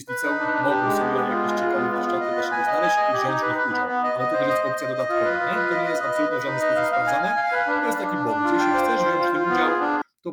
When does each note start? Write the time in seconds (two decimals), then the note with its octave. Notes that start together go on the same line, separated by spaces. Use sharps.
0.08 B4
0.23 D#4
0.39 D4
0.53 D4
0.69 G4
0.85 G#3
0.99 B3
1.14 B3
1.30 F4
1.46 G#3
1.60 F4
1.76 B3
1.90 B3
2.06 F4
2.21 D#5
2.37 B4
2.51 G#5
2.67 D#5
2.82 G#5
2.97 D#5
3.13 G4
3.27 D#4
3.42 B4
3.58 B4
3.72 B3
3.87 B3
4.03 D#5
4.19 D#5
4.33 C5
4.49 D#5
4.64 D#5
4.79 D#5
4.95 D#5
5.09 F4
5.24 B4
5.39 F4
5.55 B4
5.70 D#5
5.85 D#5
6.00 D#5
6.16 B4
6.31 B4
6.47 D#4
6.62 D#5
6.76 F5
6.92 F5
7.07 G#5
7.22 G#5
7.37 F5
7.52 B4
7.67 D4
7.83 D4
7.97 D4
8.13 D4
8.28 D4
8.44 F4
8.59 G5
8.74 C5
8.89 C5
9.05 F4
9.20 F4
9.34 F4
9.49 B3
9.64 G#4
9.81 D4